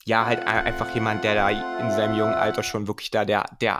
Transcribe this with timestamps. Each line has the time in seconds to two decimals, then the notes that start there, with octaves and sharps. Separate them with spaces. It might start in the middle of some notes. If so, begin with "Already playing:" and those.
0.19 A3 C4 F4 F#5
1.73 E5